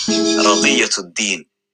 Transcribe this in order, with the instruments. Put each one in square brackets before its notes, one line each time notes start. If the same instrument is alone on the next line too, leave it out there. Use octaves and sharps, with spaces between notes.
[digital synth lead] A3 [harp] E4 G#4
[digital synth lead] A3